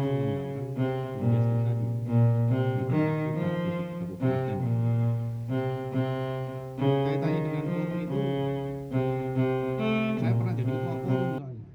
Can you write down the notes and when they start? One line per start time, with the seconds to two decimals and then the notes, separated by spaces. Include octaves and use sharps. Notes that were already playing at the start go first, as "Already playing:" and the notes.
Already playing: C#3
0.76 C3
1.19 A#2
2.06 A#2
2.49 C3
2.91 D#3
3.34 F3
4.20 C3
4.62 A#2
5.49 C3
5.92 C3
6.78 C#3
7.20 D#3
7.63 F3
8.07 C#3
8.91 C3
9.36 C3
9.79 A3
10.20 A#2
10.63 C3
11.06 C3